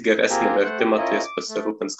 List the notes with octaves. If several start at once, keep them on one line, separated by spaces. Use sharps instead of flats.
A#3 C4 F4 G4 G#4 A#4
A3 C5 F#5
G4
C#4 E4 F4 A#4 D#5
D6
A3